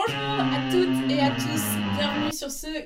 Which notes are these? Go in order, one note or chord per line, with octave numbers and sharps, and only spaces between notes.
C#3
C3
A#2
G#2
G2
G#2
A#2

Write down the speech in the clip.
Toutes et à tous, bienvenue sur ce